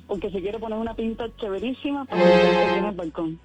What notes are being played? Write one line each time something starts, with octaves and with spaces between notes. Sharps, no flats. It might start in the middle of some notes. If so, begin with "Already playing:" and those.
F3 F#3 G#4 A4 C5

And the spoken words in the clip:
porque se quiere poner una pinta chéverísima para sentarse aquí en el balcón.